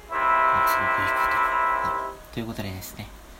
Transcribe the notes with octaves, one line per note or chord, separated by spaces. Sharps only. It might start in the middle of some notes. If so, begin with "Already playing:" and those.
D#2 C3 E4